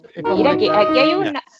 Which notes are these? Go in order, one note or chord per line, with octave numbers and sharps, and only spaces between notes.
F#4 A#4
D#4
F#4 D5
D#5
D#4